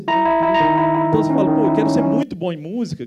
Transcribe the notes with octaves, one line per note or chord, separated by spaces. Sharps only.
E4 A#5
E4
E4
A#5
D#3
E4
E4
D#3
C#4
D#3
E4
C#4
C#4